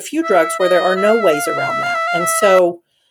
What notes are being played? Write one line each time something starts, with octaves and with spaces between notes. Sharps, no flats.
E5
D#5
E5
F5
E5
F5
E5
F5
E5
F5
E5
F5
E5
E5